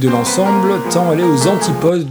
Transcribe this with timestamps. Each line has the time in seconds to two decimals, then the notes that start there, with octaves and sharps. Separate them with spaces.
0.07 B2 G3 A#3 C4 C5
0.26 B3 B4
0.45 A#3 A#4
0.84 A#2 F3 G#3 B3
1.22 A#3 A#4
1.41 A3 A4
1.60 C2 A#2 F3 G#3 G#4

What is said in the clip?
de l'ensemble, tant elle est aux antipodes